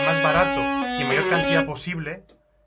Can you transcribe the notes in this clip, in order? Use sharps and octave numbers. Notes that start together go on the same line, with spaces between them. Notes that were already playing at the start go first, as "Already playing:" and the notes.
Already playing: C#4
B3
G3
F#3
C#4
C#4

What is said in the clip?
más barato y en mayor cantidad posible